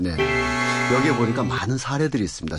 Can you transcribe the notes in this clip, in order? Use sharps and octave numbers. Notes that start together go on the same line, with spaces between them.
B2 A3 C#4 G4 C#6 B6 C7 E7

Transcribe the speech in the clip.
네 네. 여기에 보니까 많은 사례들이 있습니다.